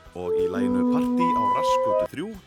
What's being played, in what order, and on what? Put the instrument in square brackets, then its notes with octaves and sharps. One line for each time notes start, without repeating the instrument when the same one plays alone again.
[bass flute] A4
B3
[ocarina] B5
[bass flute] C5
[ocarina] D#5